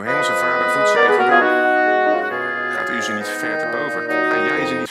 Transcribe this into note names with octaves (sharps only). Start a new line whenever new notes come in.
F3 B4 D#5
F2
B3
G#3
B3 A#4 D5
G#4 B4
B3 F#4 A#4
F4 G#4
B3 D#4 F#4
B3
G#3
D#4
F#2 F4
F#4
B2 F4 G#4
B2
F#3
G#2
B3 D#4
D#3
A#2
A#2
F#3 D#4
D#3
F2